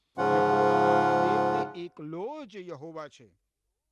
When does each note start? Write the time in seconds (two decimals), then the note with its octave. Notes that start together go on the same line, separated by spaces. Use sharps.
0.18 G#2 C#3 F3 C#4 F4 F#5